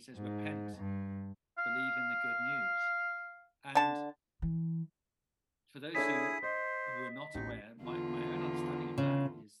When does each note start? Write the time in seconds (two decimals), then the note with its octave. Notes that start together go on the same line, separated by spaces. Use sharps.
0.16 G#2
0.77 G2
1.58 F5
3.75 D3 A5
4.42 E3
5.95 D4 E4 G#4 A4 C#5 D#6 B6
6.43 C5 D#5
7.34 A1 D#4
7.82 E2 D3 F4
8.98 C#3